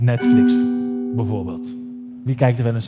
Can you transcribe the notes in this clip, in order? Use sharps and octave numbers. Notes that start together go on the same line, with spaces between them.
B3 G4 F#5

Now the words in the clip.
Netflix, bijvoorbeeld? Wie kijkt er wel eens